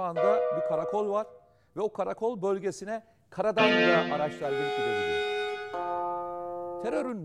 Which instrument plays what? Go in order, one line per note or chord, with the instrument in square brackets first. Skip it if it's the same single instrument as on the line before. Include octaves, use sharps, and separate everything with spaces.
[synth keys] B4 D#5 F5 D6
[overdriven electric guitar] F3 [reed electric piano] B3 A4 D#5
[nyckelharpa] G#4 F#5
[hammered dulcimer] F3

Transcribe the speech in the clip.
anda bir karakol var ve o karakol bölgesine karadan da araçlar gelip gidebiliyor. Terörün